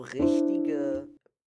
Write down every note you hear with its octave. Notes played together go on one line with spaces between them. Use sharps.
D4 E4 C5